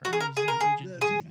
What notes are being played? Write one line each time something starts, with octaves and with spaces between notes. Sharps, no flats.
F#4
G#4
A#4
G#4
A#4
G#4
G#4